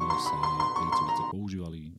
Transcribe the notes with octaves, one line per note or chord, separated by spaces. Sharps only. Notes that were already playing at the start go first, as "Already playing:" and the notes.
Already playing: B2 F#3 C6 C#6
C6
B5
C6
C6
C#6
C6
A#5